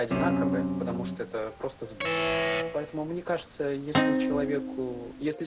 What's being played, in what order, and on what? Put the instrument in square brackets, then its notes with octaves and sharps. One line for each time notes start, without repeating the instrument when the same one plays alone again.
[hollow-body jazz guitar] F#2 C3 C#4
[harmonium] E3 [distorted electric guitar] C#5 E5
[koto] C4 D#4